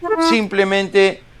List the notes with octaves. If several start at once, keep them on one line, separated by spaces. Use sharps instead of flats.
F4
A4
E4